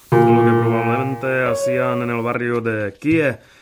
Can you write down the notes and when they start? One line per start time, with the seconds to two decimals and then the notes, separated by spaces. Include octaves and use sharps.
0.12 A#2
1.46 C#5